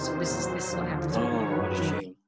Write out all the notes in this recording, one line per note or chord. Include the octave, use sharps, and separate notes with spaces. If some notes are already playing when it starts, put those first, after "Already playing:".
Already playing: E2 C3 D#3 C5
A#2 F#3
D#2 D3 F3
G#2 F3 C#5
F#2 D#3 F#3 B4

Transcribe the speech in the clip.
So this hmm. is this is what happens when oh, you. what a shame.